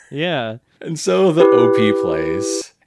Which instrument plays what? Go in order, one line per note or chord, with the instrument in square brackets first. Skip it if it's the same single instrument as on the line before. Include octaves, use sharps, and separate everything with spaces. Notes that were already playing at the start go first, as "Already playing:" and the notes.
[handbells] E4 G4 B4